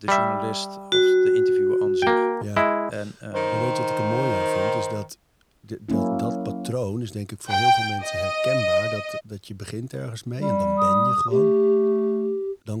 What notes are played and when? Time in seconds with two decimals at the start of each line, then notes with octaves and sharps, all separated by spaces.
0.08 G3 E5
0.92 F#4
2.02 A#3 G5
2.57 G#3 E4
3.34 D#3 C5
5.89 F#3 A#3 C#4 E4
7.50 G5
8.02 D#5
10.38 G3
10.77 D#6
11.29 A3 G4